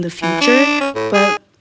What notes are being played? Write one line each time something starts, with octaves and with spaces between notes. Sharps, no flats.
E3
D4
C#4
A2
G#4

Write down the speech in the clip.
the future, but